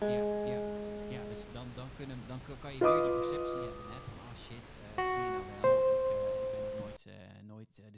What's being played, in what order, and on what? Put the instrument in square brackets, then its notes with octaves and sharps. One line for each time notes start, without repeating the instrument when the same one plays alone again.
[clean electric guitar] G#3
[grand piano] F4 B4 D#5 D6 D#6
[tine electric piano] F#4
[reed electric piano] C5